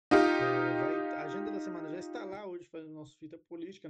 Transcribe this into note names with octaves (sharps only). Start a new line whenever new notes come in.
D#4 F4 G4